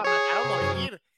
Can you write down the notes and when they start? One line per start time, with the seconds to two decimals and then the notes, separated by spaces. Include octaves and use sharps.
0.04 G#4 C#5
0.43 C3
0.60 F#2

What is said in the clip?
a matar o morir.